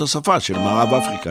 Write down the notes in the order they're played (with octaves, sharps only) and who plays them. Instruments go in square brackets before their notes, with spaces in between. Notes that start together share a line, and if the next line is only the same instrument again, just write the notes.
[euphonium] A3 [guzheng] C4 [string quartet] D#5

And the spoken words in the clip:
השפה של מערב אפריקה,